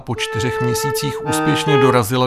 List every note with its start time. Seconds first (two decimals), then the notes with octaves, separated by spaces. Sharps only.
0.15 A4
1.25 D#3 A5
1.67 G#4